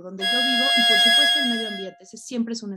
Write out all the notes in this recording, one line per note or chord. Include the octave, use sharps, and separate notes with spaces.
F5 G#6